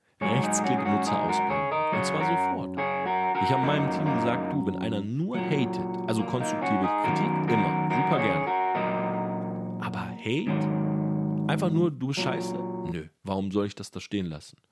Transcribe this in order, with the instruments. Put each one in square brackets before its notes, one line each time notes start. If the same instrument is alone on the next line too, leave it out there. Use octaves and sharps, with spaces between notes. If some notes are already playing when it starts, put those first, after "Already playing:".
[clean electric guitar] G#2 F#3 G#4 C#5
D#4 G#4
C#4 F#4
G#4
C#4 F#4
D#4 G#4
F#4 A#4
G#4 C#5
A#4 D#5
F#2 F#3 G#4 C#5
F#4 A#4
G#4 C#5
F#4 A#4
F#4 A#4
F#2 F#3 A#3 D#4
A#3 D#4
A#2 F#3
A#3
A#3 D#4
C#4 F#4
D#4 G#4
F#2 D#3 F#3 F#4 A#4
F#4 A#4
F#4 A#4
D#5
G#4 C#5
F#4 A#4
A#2 F#3 A#4 D#5
G#2 D#3 F#3
A#2 F#3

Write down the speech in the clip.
Rechtsklick Nutzer ausblenden. Und zwar sofort. Ich habe meinem Team gesagt, du, wenn einer nur hatet, also konstruktive Kritik, immer, super gerne. Aber Hate? Einfach nur, du bist scheiße? Nö, warum soll ich das da stehen lassen?